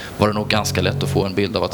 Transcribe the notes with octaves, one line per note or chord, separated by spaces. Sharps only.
F#1 F#2 C#3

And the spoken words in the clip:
var det nog ganska lätt att få en bild av att.